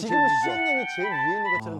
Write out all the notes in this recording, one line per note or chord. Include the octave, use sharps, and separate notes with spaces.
A5
F#5
G5
B5
A5
B5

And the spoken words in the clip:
지금. 시행령이 제일 위에 있는 것처럼